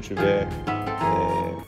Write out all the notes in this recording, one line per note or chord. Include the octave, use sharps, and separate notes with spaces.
D#3 F3 G#4
G#2 B3 E5
C4 A4
E3 G#4 A#5